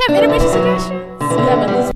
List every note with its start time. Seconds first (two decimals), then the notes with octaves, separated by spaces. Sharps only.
0.08 D4
0.17 E3
0.30 D3
0.40 E3
0.53 F#3
1.20 D3
1.30 E3
1.38 D3
1.47 E3
1.56 B3
1.68 G3
1.74 B3